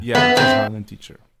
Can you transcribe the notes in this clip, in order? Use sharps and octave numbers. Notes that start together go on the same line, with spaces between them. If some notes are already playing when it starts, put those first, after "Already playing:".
B3 E5
C4